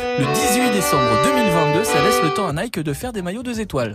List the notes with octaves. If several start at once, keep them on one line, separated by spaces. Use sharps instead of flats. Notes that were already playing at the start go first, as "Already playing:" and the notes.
Already playing: B3
D3 A3 F#4
B3
D3 B3
D4 G4
A4
D3 B3 G4